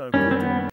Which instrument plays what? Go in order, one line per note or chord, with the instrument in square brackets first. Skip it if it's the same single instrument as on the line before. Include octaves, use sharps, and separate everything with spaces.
[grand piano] F#2 D#3 G3 A#3 [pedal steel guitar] C#4
[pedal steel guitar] C4
B3